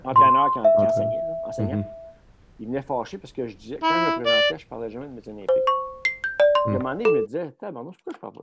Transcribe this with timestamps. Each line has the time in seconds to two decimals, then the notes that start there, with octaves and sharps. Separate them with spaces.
0.16 C6
0.65 E5
3.84 E4
4.27 D5
5.49 C5
5.67 C#6
6.05 C7
6.24 G6
6.40 D5
6.55 C6
7.05 A4